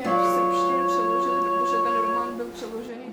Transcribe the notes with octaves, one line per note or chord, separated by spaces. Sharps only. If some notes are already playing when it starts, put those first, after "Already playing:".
F#3 B3 F4 C#5 D5